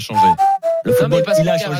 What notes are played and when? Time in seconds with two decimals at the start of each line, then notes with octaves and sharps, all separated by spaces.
0.15 A5
0.38 G5
0.63 E5
0.87 B4
1.11 C5
1.29 D#5
1.47 E5